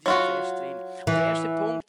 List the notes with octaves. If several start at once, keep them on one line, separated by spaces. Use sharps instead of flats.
F#3 F4 F#4
E3